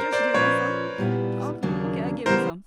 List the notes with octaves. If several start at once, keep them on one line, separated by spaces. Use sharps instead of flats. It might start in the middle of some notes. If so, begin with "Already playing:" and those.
Already playing: A#4 C5
C5 D5
A#2 F3 A#3 C#4 F4 B4 C#5
A#2 G3 B3 E4
D#2 C#3 F#3 A#3 D4
C#3 E3 G3 B3 E4 A#4 C5